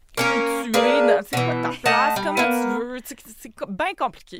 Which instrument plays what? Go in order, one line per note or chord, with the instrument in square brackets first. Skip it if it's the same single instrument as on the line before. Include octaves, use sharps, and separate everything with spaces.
[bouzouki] A#3 C#4 A#4
A#3 D4 G#4 B4
B2 E3
A3 D#5 F#5 A5
G3
A#3 B3